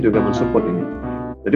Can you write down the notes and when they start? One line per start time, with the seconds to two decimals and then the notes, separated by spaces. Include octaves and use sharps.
0.13 B2
0.36 F4
0.57 A3
0.80 D4
1.03 B2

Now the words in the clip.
juga mensupport ini. Jadi